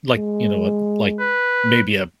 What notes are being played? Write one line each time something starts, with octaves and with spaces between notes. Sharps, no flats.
G#3
B4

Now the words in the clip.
like you know, like maybe a